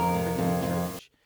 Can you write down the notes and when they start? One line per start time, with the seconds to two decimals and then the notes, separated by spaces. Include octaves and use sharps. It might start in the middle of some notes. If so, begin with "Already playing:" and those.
Already playing: F2 A#4
0.14 C3
0.38 F2
0.63 F2